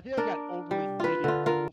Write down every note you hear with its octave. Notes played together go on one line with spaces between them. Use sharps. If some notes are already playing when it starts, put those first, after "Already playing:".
D4 A#4 D5
G3
F4 B4
D3 F4
F4 A#4